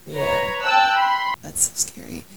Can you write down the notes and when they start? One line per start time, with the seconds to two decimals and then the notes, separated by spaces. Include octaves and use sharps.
0.15 B4 C#5 A#5
0.64 G5 A5 E6 F#6
0.97 B5 C6